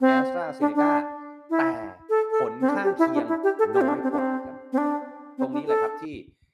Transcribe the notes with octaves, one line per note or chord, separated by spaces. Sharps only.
C4
D4
D4
E4
A4
A4
C4
D4
G4
E4
D4
E4
G4
A4
G4
C4
D4
C4
D4
C4
C4
D4
C4
D4
A4